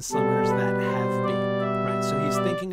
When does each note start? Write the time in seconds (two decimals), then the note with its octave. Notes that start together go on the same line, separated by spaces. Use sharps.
0.12 B2 G3 A4
0.49 B4
0.86 C5
1.24 D5
1.61 E5
2.35 D5